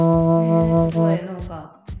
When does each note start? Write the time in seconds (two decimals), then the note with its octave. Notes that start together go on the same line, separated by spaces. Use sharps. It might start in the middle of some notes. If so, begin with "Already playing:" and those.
Already playing: E3
0.93 E3